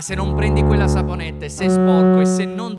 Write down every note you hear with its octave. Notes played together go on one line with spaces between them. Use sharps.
D2
F#3